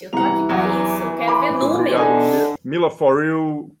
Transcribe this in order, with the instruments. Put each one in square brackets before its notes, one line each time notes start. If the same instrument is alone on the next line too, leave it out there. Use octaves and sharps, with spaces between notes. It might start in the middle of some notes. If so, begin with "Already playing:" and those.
[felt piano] C2 A#5 [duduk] E3 [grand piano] F#5 F7
[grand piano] E2 F#3
[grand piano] B5 [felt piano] C6 D6
[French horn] D3 [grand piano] D#4 G#5